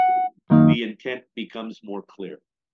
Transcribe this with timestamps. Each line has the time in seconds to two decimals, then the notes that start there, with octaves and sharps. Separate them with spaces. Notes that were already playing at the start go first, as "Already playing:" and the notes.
Already playing: F#5
0.50 F#2 D#3 A#3 D#4